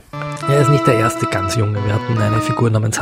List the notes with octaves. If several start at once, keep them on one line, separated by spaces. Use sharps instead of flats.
D3
E4
E4
B2
D#4